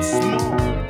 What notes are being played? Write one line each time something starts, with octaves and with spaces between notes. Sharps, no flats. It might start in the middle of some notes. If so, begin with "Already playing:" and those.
Already playing: D#4 D#5
B2
B2
B2